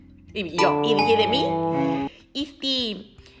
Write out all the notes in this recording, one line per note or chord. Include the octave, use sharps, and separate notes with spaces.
D3 A4 A5 B5
G2 G#5
E3
C#3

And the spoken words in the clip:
y yo y, de mí. Y si,